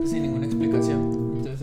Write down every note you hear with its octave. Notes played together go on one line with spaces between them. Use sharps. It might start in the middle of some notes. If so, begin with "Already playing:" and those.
Already playing: E4
A#3
A#2
A#3
E4
A#2 G4
A#3
B2